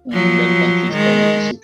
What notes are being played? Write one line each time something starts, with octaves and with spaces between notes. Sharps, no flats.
F3 F#3
D#3 G#3